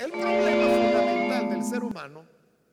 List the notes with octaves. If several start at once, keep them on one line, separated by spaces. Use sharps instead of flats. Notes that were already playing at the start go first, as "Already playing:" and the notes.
A3 F4 G#4 D5 F5
A3
B3
A3
B3
G#3
A3
A3